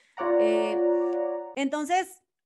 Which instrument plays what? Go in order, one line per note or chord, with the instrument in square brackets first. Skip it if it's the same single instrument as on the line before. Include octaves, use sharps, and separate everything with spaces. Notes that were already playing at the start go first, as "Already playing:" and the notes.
[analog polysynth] F4 C#5 D5 F#5 A#5